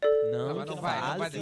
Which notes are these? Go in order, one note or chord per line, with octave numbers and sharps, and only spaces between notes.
A4 D5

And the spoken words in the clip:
Não, Não, mas não faz vai, não